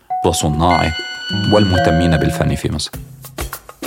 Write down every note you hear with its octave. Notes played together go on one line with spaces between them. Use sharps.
F#5
F#6 C7
G#2 F#3
E3 C#5 F5 G6